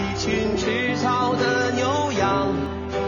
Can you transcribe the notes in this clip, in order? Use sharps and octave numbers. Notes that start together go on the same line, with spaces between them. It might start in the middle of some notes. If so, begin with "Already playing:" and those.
E3
F#3
G#3
F#3
D3
D3
D3
C#3
B2
C#3
C#3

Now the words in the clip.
群吃草的牛羊，